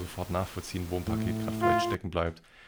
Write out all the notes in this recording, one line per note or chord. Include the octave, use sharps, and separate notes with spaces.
A2
F4